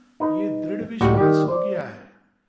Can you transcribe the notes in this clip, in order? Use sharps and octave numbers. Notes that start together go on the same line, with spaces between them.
D#4 B4
C#2 A2 F#3 G3 F#4
D#3 G3 G4
C5 D5